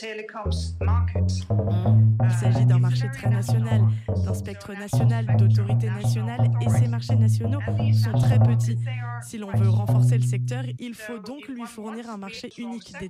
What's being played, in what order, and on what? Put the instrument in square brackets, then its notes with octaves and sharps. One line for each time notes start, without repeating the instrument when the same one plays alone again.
[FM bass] E2
F2
F#2
G#2
G2
G#2
A2
A#2
A#2
B2
A#2
A#2
A2
G2
F#2
G2
B2
A#2
A#2
A2
A#2
A#2
A#2
A2
A#2
A2
G#2
G#2
A2
B2
A#2
A2
A#2
A2
B2